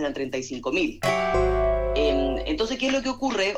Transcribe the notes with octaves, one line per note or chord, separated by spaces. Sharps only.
F#3 E4 G4 E5 F#5
G#1 F#4 C5